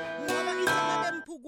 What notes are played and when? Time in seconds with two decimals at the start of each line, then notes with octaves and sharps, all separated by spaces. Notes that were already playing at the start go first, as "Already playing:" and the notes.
Already playing: E3 B3 G6
0.28 E3 B3 F#4
0.67 D3 A3 E4 G6